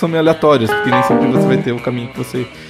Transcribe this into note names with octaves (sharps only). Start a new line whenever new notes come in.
G#4 F#6
C#5 G5 A5 B5 C6 D6
A#3 B3 D4 G4
D#3 G3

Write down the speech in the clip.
são meio aleatórios, porque nem sempre você vai ter o caminho que você